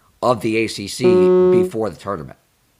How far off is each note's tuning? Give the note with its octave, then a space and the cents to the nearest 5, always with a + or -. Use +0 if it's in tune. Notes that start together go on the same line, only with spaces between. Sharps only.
F#3 -25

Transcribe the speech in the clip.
of the ACC before the tournament.